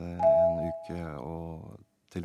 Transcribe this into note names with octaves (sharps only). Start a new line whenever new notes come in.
E5 G#5